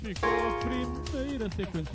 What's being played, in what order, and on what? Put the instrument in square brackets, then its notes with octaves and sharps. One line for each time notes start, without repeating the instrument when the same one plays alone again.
[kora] F4 G#4 A#4 C#5